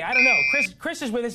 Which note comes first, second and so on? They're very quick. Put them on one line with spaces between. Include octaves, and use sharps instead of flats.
D7 D#7 C7